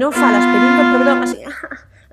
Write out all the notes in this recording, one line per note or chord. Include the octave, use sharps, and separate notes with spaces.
B3 F4